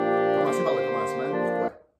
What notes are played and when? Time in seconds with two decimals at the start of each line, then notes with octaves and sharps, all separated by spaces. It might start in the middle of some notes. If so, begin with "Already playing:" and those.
Already playing: A#2 F3 D4 G4
0.43 D3 A#3 G4 C5
1.30 F3 A#3 D4 F4